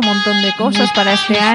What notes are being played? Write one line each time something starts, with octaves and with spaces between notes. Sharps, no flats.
G#4
G#4
G#4
G4
G#4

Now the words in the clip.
Un montón de cosas para este Muchísimas.